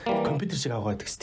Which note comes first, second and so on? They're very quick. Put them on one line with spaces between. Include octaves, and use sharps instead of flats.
A#3 G3 E3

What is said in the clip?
компьютер шиг аваад гэсэн.